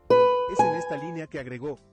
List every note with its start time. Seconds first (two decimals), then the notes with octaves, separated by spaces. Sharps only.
0.10 B4
0.59 G#5